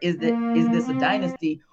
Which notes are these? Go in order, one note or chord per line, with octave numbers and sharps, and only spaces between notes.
A#3
C4